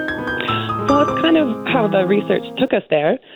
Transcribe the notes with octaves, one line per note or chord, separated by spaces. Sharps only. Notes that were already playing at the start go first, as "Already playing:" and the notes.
Already playing: C4 D#4 G6
G#6
B3
G6
A2 E6
D#6
G#3
D6
C4 D6
G#3
E3
C4
A#3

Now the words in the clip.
Well, it's kind of how the research took us there.